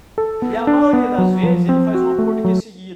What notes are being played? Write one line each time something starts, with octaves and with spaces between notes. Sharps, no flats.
A4
B3
D4
B3
F#3
F3
C4
F#4
A3
F#3